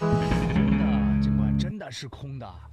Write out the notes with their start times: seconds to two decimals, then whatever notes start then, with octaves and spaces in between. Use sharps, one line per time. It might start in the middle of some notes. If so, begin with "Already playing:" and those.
Already playing: E3 G#3
0.12 A#2
0.21 G#2
0.31 A#1 A#2
0.41 C#3
0.49 B2
0.55 C#2 C#3
0.67 D#3
0.71 C#2 C#3